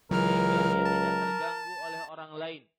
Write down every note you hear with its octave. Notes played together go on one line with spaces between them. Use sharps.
C#2 C#3 E3 F#3 A#4 F6
A5